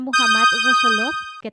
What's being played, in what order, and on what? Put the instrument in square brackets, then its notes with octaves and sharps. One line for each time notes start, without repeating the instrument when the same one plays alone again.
[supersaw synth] D#6 G6